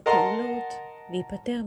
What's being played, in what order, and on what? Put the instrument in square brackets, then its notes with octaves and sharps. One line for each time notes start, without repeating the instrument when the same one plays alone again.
[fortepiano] A#4 D#5 F#5 A5 A#5 C6